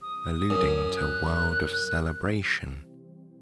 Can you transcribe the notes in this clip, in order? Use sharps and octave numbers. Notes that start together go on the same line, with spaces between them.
D#6
F#2
F#6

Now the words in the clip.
alluding to World of Celebration,